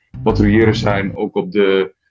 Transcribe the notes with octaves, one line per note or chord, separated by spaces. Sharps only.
C3
G1
B3
A2
F#2
E3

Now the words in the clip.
patrouilleren zijn, ook op de,